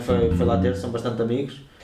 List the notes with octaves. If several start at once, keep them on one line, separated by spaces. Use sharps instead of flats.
F#2
E2
F2
G2
F#2